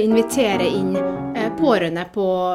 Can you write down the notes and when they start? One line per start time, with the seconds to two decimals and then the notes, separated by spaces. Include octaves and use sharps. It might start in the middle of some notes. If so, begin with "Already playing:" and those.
0.10 A#3 E4 G4
0.31 E2
0.52 B2 F#3 A#3 D4
0.74 C#3
0.94 F#3 C#4 G4 C#5
1.16 C#3
1.38 E3 G3
1.59 E3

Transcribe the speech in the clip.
å invitere inn eh, pårørende på,